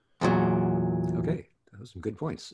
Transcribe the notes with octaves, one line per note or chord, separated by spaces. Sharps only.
E2 A#2 F#3